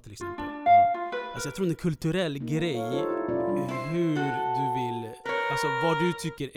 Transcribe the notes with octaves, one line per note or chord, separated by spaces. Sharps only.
F4
D4
F5
F4
B4
A#4
A#3 D#4
A4 C#5 F5
D#4 F4 G4 A4 C5 C#5
E4
B2 C#4 E4 F4 A4 D5
G3 D4 F4
E4 C5
F#4 A4
A#4 B4 C#5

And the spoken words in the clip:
till exempel. Ja. Alltså jag tror det är en kulturell grej hur du vill Alltså vad du tycker